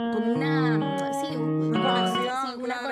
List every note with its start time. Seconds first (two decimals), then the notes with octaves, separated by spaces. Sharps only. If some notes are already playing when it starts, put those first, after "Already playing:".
Already playing: A#3
0.36 D#3
0.82 C#4
1.29 D#3
1.75 F#3 A#3 F#4
2.15 F#4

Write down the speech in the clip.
como una, mm, sí, un bond, conexión, sí, una claro.